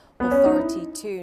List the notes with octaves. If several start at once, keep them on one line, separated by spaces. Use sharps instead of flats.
B3
C#4
D#4
E4